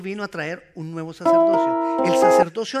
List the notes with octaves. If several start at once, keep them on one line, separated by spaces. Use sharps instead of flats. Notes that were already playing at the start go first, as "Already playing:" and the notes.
E4
A#4
C4
G#4